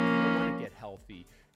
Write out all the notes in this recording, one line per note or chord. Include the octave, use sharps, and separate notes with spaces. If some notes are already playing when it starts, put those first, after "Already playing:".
Already playing: F3 A#3 C#4